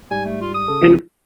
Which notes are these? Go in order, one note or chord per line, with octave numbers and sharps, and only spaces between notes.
G#2 G3 G#5
A3
F4
D#6
C#3 A4
E2 C3